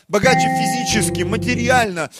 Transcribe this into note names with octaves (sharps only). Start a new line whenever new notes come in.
E3 F#3 C4 G5 A#6 C7
G1 E3 F3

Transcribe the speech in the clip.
богаче физически, материально,